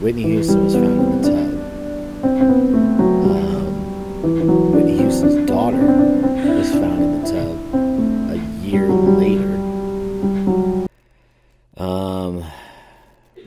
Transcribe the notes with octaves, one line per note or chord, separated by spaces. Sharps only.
E3
G3
B3
C4
D4
C4
C4
B3
A3
F#3
G3
E3
E3
F#3
D4
C4
D4
B3
C4
D4
C4
D4
C4
D4
E4
D4
D4
E4
C4
A3
G3
F#3
G3
G3
F#3